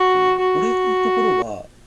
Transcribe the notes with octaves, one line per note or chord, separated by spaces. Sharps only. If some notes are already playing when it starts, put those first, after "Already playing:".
Already playing: F#4
F#4